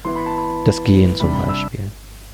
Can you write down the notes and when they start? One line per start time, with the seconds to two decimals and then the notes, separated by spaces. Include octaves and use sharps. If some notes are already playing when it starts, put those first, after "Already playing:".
0.05 E3 B3 E4 C6
0.16 B5
0.26 A5
0.37 B5
1.20 C3 G3 D4 B5
1.35 B5
1.49 E6